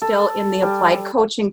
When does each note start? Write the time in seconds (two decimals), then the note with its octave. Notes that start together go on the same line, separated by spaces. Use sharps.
0.02 A4
0.62 G3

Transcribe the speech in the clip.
still in the applied coaching